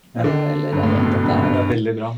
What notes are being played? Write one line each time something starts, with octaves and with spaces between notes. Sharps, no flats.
D3
G2
A2
B2
A2
G2
A2
G2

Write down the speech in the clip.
Ja. Eh, Eller jeg vet at det Ja, er, men det er veldig bra.